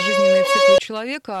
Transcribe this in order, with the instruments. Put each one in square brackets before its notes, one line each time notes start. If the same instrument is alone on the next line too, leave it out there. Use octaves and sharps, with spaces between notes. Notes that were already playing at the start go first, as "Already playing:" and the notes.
Already playing: [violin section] C#5
C#5